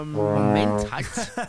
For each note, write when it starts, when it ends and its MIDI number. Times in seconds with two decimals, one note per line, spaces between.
0.14 0.82 44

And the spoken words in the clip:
Ähm. Moment, halt.